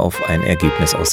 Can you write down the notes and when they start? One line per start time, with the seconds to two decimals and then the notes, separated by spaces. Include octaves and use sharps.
0.13 C5
0.61 G#4 A#4